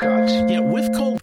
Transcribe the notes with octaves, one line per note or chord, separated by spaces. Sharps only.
A3 C5 F5 G#6 C7